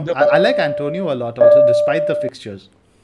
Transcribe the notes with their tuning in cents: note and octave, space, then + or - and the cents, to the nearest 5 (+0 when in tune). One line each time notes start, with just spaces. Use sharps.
D5 +5
D5 +15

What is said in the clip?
you like? I, I like Antonio a lot, also, despite the fixtures.